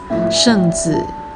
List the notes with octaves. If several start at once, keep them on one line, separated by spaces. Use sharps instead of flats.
A2 F3 E5
A1
F3